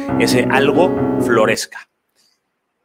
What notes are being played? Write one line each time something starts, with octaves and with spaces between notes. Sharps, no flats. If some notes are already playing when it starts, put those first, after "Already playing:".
Already playing: C#4
C2
B2
G#3
C#4
C2
B2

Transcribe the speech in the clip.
ese algo florezca.